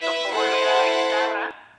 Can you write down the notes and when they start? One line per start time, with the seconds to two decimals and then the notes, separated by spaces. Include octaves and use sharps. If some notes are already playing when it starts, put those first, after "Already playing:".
Already playing: E4 B4 E5
0.33 E4 A4 C5 F#5